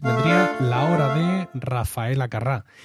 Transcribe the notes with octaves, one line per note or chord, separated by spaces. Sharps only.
A3 F5
E5
D4 F4 A4 F5
A3
D4 F4 A4
A3 E5
F5
C4 F4 E5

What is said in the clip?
vendría La Hora de Rafaela Carrá.